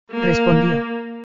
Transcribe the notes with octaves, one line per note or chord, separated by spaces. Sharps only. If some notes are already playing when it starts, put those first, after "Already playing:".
A#3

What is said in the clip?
respondió.